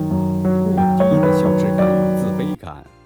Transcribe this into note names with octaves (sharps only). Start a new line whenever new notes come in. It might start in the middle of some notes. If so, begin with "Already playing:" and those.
Already playing: F#2 D#3
F#2
F#3
F#2 G5
C#5
D#3
B4
F#2 C#5
F#3 D5